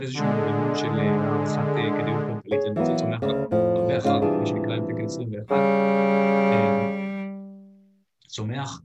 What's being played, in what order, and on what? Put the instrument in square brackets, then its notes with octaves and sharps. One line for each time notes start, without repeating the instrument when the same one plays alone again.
[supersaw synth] D3 G#3
[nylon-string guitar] G#4 C#5
E3 F#3 A#3 B3
D2 C#3
F2 A2 F3
G#2 C#3 C#4 F4 C#5 F5
C3 E3 G3 D4 F4 G#4
[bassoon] C#3 [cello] G3